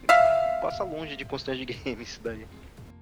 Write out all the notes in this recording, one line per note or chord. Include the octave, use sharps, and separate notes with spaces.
E5 F5